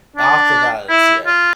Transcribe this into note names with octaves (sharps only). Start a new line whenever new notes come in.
D4
E4
F4